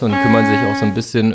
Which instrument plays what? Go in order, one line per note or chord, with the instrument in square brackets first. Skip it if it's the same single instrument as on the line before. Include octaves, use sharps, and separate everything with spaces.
[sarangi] C#4